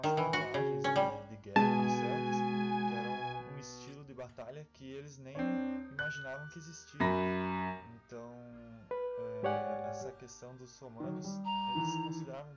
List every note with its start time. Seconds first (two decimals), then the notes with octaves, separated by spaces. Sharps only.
0.03 D#3
0.17 E3
0.33 F#4
0.54 C#3
0.84 C#4
0.96 G3
1.56 B2 G#3 G#5 A5
5.35 C4 D4 C#5
5.99 F#6
7.00 F#2 B5 A#6
8.91 B4
9.43 G#2 G4 C#5 D5 F#5 G#5
11.00 D#3 F#3
11.24 G3
11.45 A#5
11.75 D#3 E3